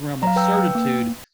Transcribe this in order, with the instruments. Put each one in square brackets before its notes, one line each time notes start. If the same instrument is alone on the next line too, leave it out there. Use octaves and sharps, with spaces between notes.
[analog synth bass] F#3 [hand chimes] F5 A#5
[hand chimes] B4 G5 E6
[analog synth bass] A#3